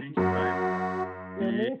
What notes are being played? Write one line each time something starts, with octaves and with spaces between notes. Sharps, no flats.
F#2 F#4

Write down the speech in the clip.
gente saiba, né. Eu e, nem